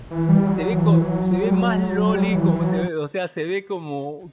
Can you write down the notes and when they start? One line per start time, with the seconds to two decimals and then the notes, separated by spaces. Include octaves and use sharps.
0.11 E3
0.29 G3
0.47 F#3
0.73 E3
1.01 F#3
1.43 G3
1.54 F#3
2.08 G3
2.22 F#3
2.35 E3
2.48 E3
2.62 F#3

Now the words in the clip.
se ve co- se ve más loli, como se ve, o sea, se ve como,